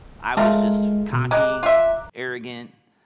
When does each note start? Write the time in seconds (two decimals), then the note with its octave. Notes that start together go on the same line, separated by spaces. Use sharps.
0.37 G#3 A3 F4 A#4
1.13 B2
1.31 G#3 A#5 D6 F#6
1.63 F4 E5